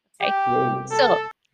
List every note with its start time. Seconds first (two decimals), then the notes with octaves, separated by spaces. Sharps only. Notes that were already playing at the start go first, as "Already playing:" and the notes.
0.21 G4
0.91 A4